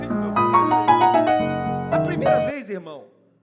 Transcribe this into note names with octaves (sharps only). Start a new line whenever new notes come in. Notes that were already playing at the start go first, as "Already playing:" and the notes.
Already playing: A#1
G#3
A#2 B5 D#6
A#5 C#6
D#4
F#5 A#5
A#2 G#5 B5
F#5 A#5
D#4 E5 G#5
D#5 F#5
F#1
F#1
D#3 E5
F#1
D#5 F#5